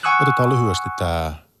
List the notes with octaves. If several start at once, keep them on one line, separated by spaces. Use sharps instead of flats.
F#5 G#5 C#6 D#6 E6 F#6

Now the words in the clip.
otetaan lyhyesti tämä